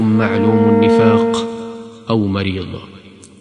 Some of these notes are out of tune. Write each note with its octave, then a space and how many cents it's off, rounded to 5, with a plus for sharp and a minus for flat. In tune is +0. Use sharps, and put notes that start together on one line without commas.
A#3 -25